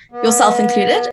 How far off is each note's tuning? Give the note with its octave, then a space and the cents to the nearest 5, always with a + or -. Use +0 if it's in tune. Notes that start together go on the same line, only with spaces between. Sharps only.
B3 -35